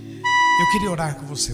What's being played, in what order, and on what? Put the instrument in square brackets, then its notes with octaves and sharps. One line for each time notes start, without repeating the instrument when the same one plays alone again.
[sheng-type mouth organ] B5